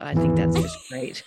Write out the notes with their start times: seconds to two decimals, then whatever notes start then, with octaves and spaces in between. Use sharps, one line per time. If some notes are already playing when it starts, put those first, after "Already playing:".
0.13 G#1 E2 E3